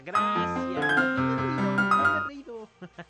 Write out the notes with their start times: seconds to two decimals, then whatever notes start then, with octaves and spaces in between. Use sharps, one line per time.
0.15 G#3 D#6
0.35 F2
0.56 C4
0.77 D3
0.82 G#6
0.89 G6
0.97 C4 F6
1.17 C3
1.38 C3
1.58 G3
1.78 G3 F6
1.91 D#6
1.99 G2
2.05 F6